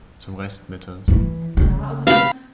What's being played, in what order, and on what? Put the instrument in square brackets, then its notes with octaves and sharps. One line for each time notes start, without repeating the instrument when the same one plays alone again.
[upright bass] E3
C#3
[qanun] F5 B5